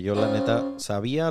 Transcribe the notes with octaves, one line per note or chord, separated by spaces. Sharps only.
F#2 C#3 C4 F4